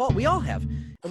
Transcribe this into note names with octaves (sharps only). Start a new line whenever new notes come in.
D2 A#2 C#3 A3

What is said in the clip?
all we all have. And